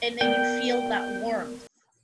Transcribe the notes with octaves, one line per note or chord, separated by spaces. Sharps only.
B3 A#4 D5 G5